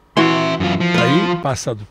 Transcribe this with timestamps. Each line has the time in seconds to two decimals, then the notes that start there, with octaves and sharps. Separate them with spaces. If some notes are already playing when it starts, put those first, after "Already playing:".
0.17 E3 F#4 E5 C6
0.60 F#2 F4
0.80 F3
0.94 F4 B4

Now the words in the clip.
Aí, passado